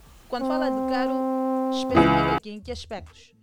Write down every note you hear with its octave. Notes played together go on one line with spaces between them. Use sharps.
C4
C#2 E3